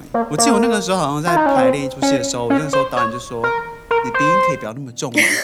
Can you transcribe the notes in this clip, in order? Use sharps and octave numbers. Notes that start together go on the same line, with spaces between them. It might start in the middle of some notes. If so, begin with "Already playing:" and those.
A#3
A#3
F4
D#4
C#4
C4
C#4
C#4
C5
C#5
A#4
A#4
C5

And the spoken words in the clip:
哎，我记得我那个时候好像在排练一出戏的时候，我那个时候导演就说：“你鼻音可以不要那么重吗？”